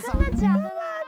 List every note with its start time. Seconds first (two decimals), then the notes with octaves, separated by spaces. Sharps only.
0.14 D#4
0.20 E4
0.26 F4
0.32 A#3
0.38 G3